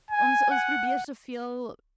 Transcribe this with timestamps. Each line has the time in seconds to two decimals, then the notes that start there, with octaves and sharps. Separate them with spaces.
0.11 G#5
0.51 F#5